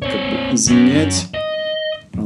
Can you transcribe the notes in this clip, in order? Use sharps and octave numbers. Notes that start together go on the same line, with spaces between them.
C4 C#5
F#3 C#4
D#5